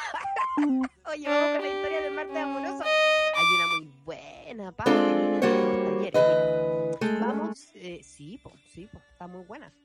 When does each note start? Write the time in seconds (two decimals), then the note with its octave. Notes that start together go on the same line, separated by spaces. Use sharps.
0.24 G5
0.38 C6
0.57 D4
0.69 C4
1.26 D4
1.62 G4
2.30 C#4
2.82 D#5
3.35 D6
4.86 G#3 C4 D4 F4 A4 D5
5.42 G3 A#3 F#4 G4 C5 C#5
6.14 D2 A#2 E3 B4 D#5
7.01 G#3 A3